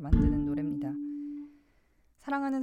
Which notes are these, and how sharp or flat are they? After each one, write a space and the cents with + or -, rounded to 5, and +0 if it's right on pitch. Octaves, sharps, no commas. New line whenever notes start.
D4 -20